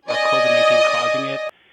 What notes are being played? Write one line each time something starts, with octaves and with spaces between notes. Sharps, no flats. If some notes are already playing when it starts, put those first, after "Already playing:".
D5 D#5 G#5 D#6